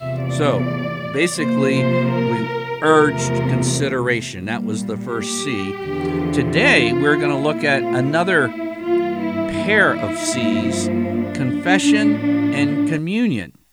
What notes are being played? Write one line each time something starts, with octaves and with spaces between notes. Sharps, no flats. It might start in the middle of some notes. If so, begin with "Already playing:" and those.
Already playing: E2 C3 F3 A3 E5
D5
C3 F3 A#3 C5
C5
A#4
E2 C3 F3 A3 A#4
A#2 G3 A#3
G4
E2 D3 F3
F4
A#2 A3 C4 E4
F4
E4
G2 E3 A#3 F4
E4
E4
G2 F3 A#3
D4
A2 F3 A#3